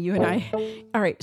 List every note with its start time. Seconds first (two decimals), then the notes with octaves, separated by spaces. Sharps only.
0.17 A2 F#3 A3
0.53 A3 A4